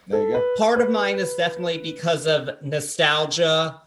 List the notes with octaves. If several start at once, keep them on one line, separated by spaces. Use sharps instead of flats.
A4
B4
B4